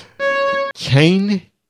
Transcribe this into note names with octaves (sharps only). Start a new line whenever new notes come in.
C#5